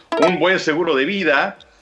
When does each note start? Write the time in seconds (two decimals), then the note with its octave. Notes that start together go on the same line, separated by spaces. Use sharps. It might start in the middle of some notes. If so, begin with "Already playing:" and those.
0.12 E4
0.17 A#4
0.22 E5
0.27 F#4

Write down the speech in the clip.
un buen seguro de vida